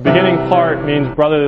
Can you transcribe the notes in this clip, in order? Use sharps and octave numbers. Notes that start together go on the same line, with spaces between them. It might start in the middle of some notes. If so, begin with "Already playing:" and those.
C2 C3 E3 E5
C#5